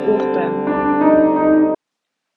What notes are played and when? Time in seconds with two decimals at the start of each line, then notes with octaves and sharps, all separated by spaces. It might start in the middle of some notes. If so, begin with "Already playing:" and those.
Already playing: D2 D3 G3 C4
0.67 D4
1.01 D#4
1.36 D#4